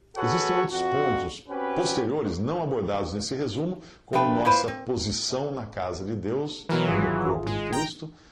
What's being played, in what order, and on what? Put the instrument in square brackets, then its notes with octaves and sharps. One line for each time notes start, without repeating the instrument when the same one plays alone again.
[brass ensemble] F#4 G#4 A4 B4 C#5 F#5
F2 F#4
C4 C#4 F#4 G4 B4
[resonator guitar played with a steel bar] F3 A3 D4 B4 G5
A#3 E4 F4 B4 C5
C4
[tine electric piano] B2 A#4 B4 [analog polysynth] E3 F#3
[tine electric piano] G#1 F4 G#4
[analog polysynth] G#3
G5 A#5